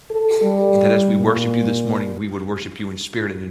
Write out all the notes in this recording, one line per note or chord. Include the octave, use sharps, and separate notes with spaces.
A4
G3
A#2